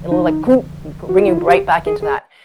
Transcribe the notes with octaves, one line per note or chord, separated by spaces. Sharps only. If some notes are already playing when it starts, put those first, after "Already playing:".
Already playing: F2 D3 F3
D#4
F#4
F4
E4
F4
G4
G#4
G#4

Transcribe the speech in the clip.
It'll like bring you right back into that.